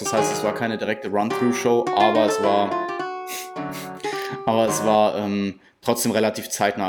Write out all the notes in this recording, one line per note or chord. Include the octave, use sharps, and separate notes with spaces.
G4
G2 D#3 F#3 G#4
A#2 F#3 G4
F#4
F4
D#4
A4
A2 F#3 E4
F4
G4
F#4
F#2 D3 F#3
G#4
G4
G#2 D#3 F#3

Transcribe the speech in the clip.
Das heißt, es war keine direkte Run-Through-Show, aber es war, aber es war ähm, trotzdem relativ zeitnah.